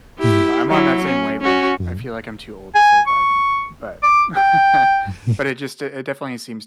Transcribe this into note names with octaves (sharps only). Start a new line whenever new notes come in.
E4 G4
F#3 E4
C#4
C#4 F#4
G#5
C#6
D6
G5